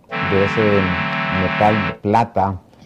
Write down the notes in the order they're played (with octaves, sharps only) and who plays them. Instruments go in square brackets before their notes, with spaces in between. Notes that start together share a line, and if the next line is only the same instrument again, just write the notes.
[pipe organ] D3 E3 F#3 A3 C4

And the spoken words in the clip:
de ese metal plata